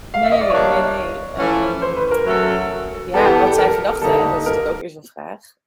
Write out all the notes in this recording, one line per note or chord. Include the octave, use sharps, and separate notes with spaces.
F5
E5
D#5
D5
G3 A#3 D4 F4 C#5
E3 A3 C#4
C5
B4
A#4
F#3 A3 C#4 F#4 A4
E3 G3 B3 A4
G4
A4
A4
A#4
D3 G3 A#3 D#4 A4
A#4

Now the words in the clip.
Nee, nee, nee. Uh, ja, wat zijn gedachten? Hè? Dat is natuurlijk ook weer zo'n vraag.